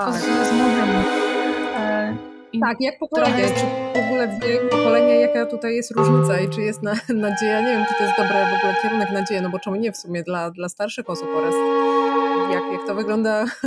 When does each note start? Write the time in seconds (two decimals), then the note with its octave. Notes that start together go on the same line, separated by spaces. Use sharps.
0.18 C4 D#4 G#4 B4 F#5
3.25 B3
3.43 C4
3.55 C4
3.95 E5
4.42 B3
4.71 D4
5.97 D#3 G4 A5
7.18 A#4 G5 G#5
11.10 C#4 A#4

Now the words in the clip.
tylko z, z młodymi. E, i tak, jak pokolenie, jest... czy w ogóle wie pokolenia, jaka tutaj jest różnica i czy jest na, nadzieja, nie wiem, czy to jest dobry w ogóle kierunek nadzieji, no bo czemu nie w sumie dla, dla starszych osób oraz jak, jak to wygląda